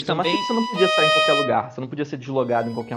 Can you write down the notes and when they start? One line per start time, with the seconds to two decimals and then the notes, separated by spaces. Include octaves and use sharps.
0.24 B5
0.77 D#5